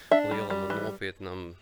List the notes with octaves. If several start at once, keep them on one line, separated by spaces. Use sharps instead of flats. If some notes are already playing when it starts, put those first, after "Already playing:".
D4 E5
G3
G3
E3